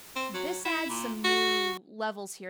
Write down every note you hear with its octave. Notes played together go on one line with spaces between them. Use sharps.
C4
F#3
E4
A#2
F#4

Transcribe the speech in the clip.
this adds some new levels here.